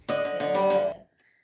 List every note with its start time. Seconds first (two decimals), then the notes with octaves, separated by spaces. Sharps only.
0.09 D3 D#5
0.25 D3
0.40 D3
0.55 G3
0.70 D3